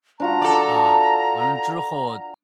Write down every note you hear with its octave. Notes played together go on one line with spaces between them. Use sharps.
D4 F4 F#4 A#5
A4 D5